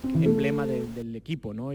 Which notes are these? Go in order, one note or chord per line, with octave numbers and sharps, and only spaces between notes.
C4
E3
A3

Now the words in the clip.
emblema de- del equipo, ¿no?